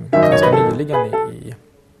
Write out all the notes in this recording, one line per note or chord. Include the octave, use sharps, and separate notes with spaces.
G#1 F#2 D#3 E5
D#5
C#5
B4 D#5
A4
G#4 B4
A4